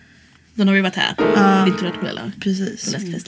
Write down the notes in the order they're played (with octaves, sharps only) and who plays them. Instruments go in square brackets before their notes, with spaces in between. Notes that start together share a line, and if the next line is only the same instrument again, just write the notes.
[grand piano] G#3 A3 D#4 A#4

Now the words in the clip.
Sen har vi varit här på Ja. den internationella precis.